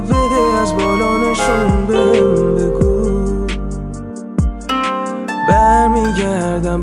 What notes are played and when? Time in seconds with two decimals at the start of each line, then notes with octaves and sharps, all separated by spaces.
0.13 C6
0.34 D#4
0.83 C#6
1.38 G#4 C5 F5
1.94 G4 A#4 C5
4.69 C4
5.28 A5
6.05 G6